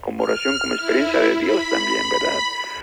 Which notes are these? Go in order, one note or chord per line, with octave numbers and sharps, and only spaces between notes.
F6
E4
B5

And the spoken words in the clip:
Como oración como experiencia de Dios también, ¿verdad?